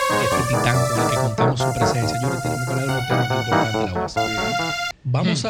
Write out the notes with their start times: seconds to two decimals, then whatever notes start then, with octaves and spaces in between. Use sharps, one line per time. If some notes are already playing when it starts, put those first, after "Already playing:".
Already playing: C5 C#5
0.10 G#3 B3 D#4
0.31 F#2 D5
0.53 D#3 G#3 B3 E4
0.74 F#2 E5
0.95 D#3 G#3 B3 E4
1.16 C3
1.38 D#3 F#3 A3
1.60 C3 F5
1.81 D#3 F#3 A3
2.02 D#2 F5
2.23 C#3 F3
2.45 D#2 F5
2.67 C#3 F3
2.88 C3 F#5
3.10 E3 G3 A#3 D#4
3.30 C3
3.52 E3 G3 A#3 D#4
3.74 A2
3.95 F#3 A3
4.16 A2 F5
4.38 F#3 A3
4.59 E3